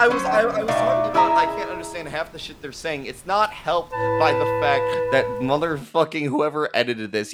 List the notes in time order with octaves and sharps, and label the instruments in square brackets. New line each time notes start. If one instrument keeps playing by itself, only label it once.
[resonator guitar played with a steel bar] F#3 B3 C#4 C5
B2 A3 D#4 D5 E5 F5
G#3 E4 G#4 E5 F#5 A#5
[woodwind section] A2 A5 [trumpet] B4